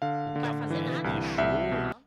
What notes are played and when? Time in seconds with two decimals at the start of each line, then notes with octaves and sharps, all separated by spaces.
0.02 D3 F5
0.36 D3
0.70 E3
1.04 C2
1.38 C2 E5
1.72 B2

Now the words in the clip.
Porque a mulher nada, deixou. Aham.